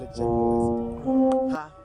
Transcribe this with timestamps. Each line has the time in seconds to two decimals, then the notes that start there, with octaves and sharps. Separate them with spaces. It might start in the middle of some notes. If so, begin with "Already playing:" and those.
0.17 A#2
1.06 C4